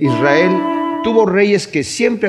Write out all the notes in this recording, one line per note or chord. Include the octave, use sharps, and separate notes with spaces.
D4 E4 E5 B5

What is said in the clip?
Israel tuvo reyes que siempre